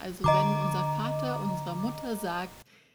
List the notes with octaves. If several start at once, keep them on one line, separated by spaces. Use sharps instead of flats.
D3 D#5 A#5 D6